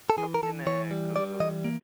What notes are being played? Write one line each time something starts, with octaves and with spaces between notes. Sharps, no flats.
A4
E3 G#4
A#4
E3 A4
E3 C#5
G3
G3 D5
E3 D#5
A#3